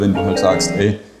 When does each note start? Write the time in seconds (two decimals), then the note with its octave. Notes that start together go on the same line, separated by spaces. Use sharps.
0.14 G3 C4 D4 A4 F5 F7
0.35 B4 D5 G5
0.51 D#3 F3 G#4 D5 C7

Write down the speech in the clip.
wenn du halt sagst, ey,